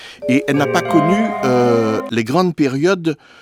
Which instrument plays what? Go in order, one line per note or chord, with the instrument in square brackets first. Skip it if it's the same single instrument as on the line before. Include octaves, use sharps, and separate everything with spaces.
[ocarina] G#4 [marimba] D5
[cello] A#2 [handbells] G4 C5
[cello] G#3 [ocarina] E5 [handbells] F5 C6
[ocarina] F#5
[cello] C4 [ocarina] C#5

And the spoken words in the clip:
Et elle n'a pas connu euh, les grandes périodes